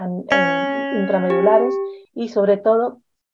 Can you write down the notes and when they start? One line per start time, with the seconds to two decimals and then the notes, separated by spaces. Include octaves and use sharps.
0.32 C#4
1.30 G4